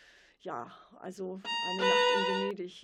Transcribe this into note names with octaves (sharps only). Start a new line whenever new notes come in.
A#5
B4 A#5